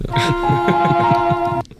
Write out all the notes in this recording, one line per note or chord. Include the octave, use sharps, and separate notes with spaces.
F4 A#5
G#5
G#5
A#5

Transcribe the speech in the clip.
Ja.